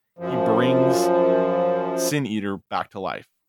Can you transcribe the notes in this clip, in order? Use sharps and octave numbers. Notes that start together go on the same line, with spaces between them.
F#2 F3